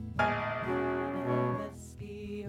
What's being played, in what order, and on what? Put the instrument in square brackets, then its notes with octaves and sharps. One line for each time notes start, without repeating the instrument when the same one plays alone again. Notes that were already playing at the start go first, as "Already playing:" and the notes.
[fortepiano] A#1 G#5 F6 [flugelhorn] D#5
[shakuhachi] C#4 [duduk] F#4 [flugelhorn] G#4
[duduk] B2 [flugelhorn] C#5